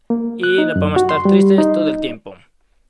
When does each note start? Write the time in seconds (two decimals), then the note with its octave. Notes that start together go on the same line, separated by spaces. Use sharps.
0.10 A#3
0.43 F#6
0.58 D#4
0.76 F#2
0.96 F#4
1.09 C6
1.25 G3
1.58 D#4